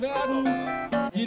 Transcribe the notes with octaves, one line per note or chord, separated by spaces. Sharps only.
C5
D3 C4 F4
E5 G5
E2 A#3 C#4 D5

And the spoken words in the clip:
werden, die